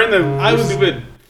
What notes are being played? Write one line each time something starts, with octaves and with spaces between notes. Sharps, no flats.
C#3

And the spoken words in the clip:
wearing the, I was- stupid